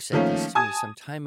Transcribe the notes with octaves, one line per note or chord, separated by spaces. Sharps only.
D#3 F3 A3 A#3 C#4
G#5 A5 D#6 G#6